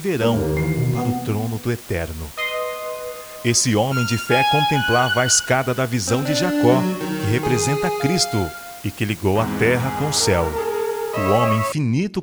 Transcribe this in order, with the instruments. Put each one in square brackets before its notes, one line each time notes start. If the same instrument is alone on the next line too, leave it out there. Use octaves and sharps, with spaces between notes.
[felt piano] A#3
D#2
[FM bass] E3 [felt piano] C7
[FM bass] B2
B3
[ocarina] B4 [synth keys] D#5 C6 D#6
[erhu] F6
G#5
F#6
[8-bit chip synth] C4
D4
F#3
D#3
G#4
F5
[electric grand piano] E2 G#2 [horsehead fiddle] C4
[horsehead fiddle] G#4
A#4
[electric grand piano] G#4 A5
[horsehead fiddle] C#5 E5 [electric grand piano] D#5 B5 D#6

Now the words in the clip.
verão para o trono do Eterno. Esse homem de fé contemplava a escada da visão de Jacó, que representa Cristo e que ligou a terra com o céu, o homem infinito